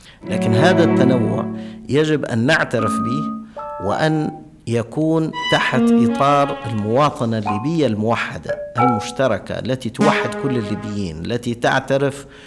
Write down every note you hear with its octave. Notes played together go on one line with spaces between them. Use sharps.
A2 F#3 E4
A3 C#4 D#6
D5 A5 E6
F4 G5
B5
A#3
C#4
F#5 A5 C6 C#6
D5
B4 F#5 G#5 A5 E6
G#3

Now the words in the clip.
لكن هذا التنوع يجب أن نعترف به وأن يكون تحت إطار المواطنة الليبية الموحدة المشتركة التي توحد كل الليبيين التي تعترف